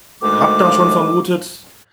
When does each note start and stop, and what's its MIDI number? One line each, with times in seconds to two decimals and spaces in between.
0.23 1.21 38
0.23 1.21 51
0.23 1.21 56
0.23 1.21 57
0.23 1.21 86